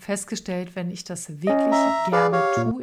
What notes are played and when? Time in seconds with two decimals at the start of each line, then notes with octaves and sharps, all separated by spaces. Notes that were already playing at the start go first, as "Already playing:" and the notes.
1.47 C#4 D#5
1.72 E5 A#5
2.12 G#4 B4 D5 F5
2.33 G4 C#5 F5
2.57 A#2